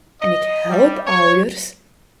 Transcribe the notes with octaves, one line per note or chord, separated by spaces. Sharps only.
D#5
G3
C#5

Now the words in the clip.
en ik help ouders